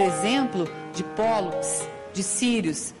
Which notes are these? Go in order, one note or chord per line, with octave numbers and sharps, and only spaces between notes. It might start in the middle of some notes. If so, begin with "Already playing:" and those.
Already playing: C4
D#3
D#3
G#3
D#3
D#3
C#4
G#3